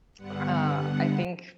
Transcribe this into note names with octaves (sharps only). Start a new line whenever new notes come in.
G2 D3 G3 B3 F#5